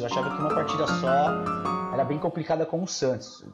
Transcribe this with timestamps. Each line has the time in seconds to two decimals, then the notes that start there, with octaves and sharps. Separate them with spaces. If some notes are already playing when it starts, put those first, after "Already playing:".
Already playing: C#3
0.11 F#3 A#5 C6
0.23 F6
0.30 D6 E6
0.40 D#6
0.50 A3 D6 E6
0.69 C#6 D#6
0.88 F3 D#6 F6
1.07 E6 F#6
1.27 G#3 D#6 F6
1.46 D6 E6
1.65 F#3 C#6 D#6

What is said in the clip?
Eu achava que uma partida só era bem complicada com o Santos.